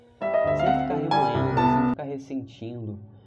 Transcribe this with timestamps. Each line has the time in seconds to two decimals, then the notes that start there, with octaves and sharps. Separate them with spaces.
0.21 G3 E5
0.34 D#5
0.44 D2 E5
0.59 F5
0.66 C4 F#5
0.89 D3
1.11 G3 G#5
1.34 C2
1.57 B3 A5